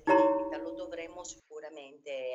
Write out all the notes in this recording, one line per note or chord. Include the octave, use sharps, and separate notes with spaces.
D#4 E4 G4 C#5 A#5 C6